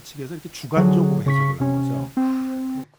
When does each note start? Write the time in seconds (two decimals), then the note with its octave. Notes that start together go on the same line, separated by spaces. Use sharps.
0.76 D3 F#3 G#4
1.26 C#3 C#6 B6
1.60 C3 C#4
2.17 C4